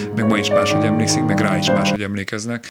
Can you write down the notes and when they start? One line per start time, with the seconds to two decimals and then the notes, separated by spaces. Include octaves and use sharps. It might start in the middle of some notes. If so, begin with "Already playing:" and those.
Already playing: G#2
0.12 G#2
0.22 C#5
0.31 G#2
0.50 G#2 D5
0.70 D#3
0.89 G#2
1.09 D#3
1.29 G2
1.47 D#3
1.67 G2 C5